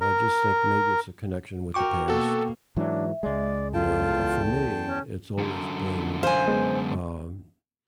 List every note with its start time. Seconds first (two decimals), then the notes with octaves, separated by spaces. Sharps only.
0.01 A#4
1.74 F#4 A#4 G5 C#6 D6
2.08 B2 A#3 F#4 A4
2.77 G#2 E3 F#3 D4 E5
3.23 C#2 G#3 D5
3.74 E2 F4 A4 G5 A5
4.86 C#4
5.38 F#2 D3
6.23 C5 F5 G#5
6.48 G#3 B3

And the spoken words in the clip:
I just think maybe it's a connection with the past. You know, uh, for me, it's always been, um,